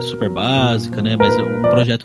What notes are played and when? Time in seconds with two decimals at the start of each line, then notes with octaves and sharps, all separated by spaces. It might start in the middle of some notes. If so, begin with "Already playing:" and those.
Already playing: B2 A#4
0.21 F#3
0.57 A#2
0.92 F3
1.20 A#4
1.28 A#2 B4
1.64 F3 D5